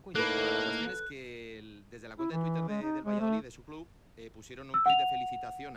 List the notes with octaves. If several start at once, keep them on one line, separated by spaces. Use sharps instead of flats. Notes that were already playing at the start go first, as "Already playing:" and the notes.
A2 A#3 D#4 A4 B4 F#6
E4
E3
G#3
D#4
G#3
A3
E6
F#5 F7